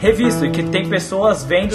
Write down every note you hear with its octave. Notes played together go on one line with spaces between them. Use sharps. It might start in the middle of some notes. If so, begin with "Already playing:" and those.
E3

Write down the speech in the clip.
revisto, e que tem pessoas vendo.